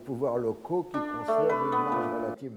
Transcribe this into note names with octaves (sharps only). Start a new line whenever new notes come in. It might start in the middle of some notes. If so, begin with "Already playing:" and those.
D4
A3
B4
B3
A#2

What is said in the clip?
pouvoirs locaux qui conservent une marge relative